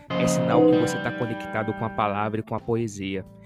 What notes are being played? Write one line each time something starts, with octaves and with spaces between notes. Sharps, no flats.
C#3 F3 A#3 C5 D#5
D#4 B4 F#5
G3